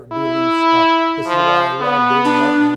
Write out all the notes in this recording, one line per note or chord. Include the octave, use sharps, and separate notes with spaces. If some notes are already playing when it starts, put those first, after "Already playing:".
E4
F3
B3
D4